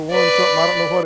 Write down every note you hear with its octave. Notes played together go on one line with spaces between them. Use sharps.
B4 D5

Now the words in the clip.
one something. I don't know what